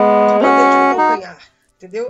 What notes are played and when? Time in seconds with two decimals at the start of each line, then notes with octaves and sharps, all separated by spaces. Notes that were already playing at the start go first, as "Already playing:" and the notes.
Already playing: G#3 B3
0.42 C#4 F#4
0.98 D#4